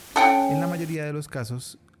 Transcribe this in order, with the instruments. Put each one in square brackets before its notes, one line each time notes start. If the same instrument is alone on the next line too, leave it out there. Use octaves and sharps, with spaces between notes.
[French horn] C#4 [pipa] A4 F#5 G5